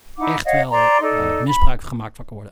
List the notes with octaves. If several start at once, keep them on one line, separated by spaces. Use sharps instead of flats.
D#4 E4 F#5 D6
C#5 D#5 F5 F#5
C5 D5 A#5 C6
D#4 A4 D5
B5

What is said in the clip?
echt wel uh, misbruik gemaakt kan worden.